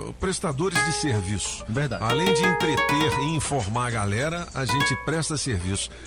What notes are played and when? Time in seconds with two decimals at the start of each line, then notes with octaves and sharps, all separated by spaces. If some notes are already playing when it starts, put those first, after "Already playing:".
0.75 G#4
2.10 A#4
2.26 A#4
2.43 G#4
2.60 A#4
2.77 C#5
2.89 B4
3.00 A#4
3.12 B4
4.69 B4
4.80 C#5